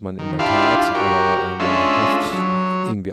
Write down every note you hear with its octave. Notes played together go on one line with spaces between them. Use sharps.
D#3
D4 E4 F4 G4 F5
F#4 G4 A#4
G#3 C#4 D4 F4 A4 E5
F#3